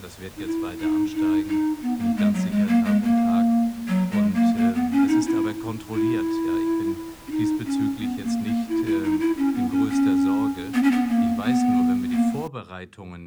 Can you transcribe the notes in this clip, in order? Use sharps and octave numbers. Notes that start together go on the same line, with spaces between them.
D#4
E4
D#4
D#4
D#4
B3
A#3
G#3
F#3
G#3
A#3
G#3
A#3
F#3
G#3
A#3
A#3
B3
C#4
D#4
E4
E4
C#4
D#4
C#4
B3
A#3
A#3
E4
E4
D#4
E4
C#4
B3
C#4
C#4
B3
C#4
B3
A#3
B3
A#3